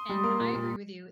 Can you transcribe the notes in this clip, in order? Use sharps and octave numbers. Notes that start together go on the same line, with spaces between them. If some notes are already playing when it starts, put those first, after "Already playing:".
Already playing: C6 D#6
G3
A#3
A#2
A#2